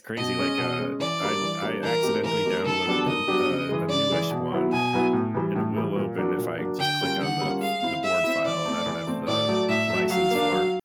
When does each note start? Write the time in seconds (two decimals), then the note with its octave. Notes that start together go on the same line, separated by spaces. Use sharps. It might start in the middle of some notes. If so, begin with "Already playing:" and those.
0.17 B2 D#5
0.38 G#3 C#4
0.58 B2
0.79 G#3 C#4
1.00 E3 D5
1.21 G3 A#3 D4
1.41 E3
1.62 G3 A#3 D4
1.83 E3 A#4
2.03 A3 C4 D#4 G4
2.24 E3 A#4
2.45 A3 C4 D#4 G4
2.66 D#3 A4
2.86 F#3 B3 D4 G4
3.06 D#3 D#5
3.28 F#3 B3 D4 G4
3.48 C#3
3.69 E3 G#3
3.89 C#3 D5
4.10 E3 G#3
4.31 B2
4.52 F#3 B3 E4
4.72 B2 G#5
4.93 F#3 B3 E4
5.13 A2
5.35 E3 G3
5.55 A2
5.76 E3 G3
5.96 A#2
6.17 F#3 A#3 D4
6.38 A#2
6.58 F#3 A#3 D4
6.79 D3 G5
7.00 G3 A#3 C#4 F4
7.21 D3 F#5
7.41 G3 A#3 C#4 F4
7.61 G#3 F5
7.82 C4 E4
8.03 G#3 E5
8.24 C4 E4
8.45 E3 D5
8.65 A3 C4
8.86 E3
9.07 A3 C4
9.28 A2 D5
9.48 F#3 A3
9.69 A2 E5
9.90 F#3 A3
10.10 F#3 F5
10.31 A#3 D4
10.51 F#3